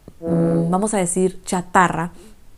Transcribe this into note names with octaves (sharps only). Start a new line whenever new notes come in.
E2 C#3 E3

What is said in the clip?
mm, vamos a decir chatarra,